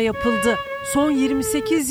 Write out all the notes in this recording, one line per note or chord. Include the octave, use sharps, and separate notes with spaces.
C#5
C#5
A4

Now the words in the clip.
yapıldı. Son 28